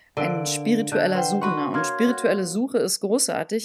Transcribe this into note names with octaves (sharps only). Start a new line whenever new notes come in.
D3 A#4 F5 D7
D3 F#6 G6
B4 C5 F#5 G5
F#4 B4 F#5 C6 C#6
A#3 C#5 C6 F6 G#6
F#4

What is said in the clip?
ein spiritueller Suchender. Und spirituelle Suche ist großartig.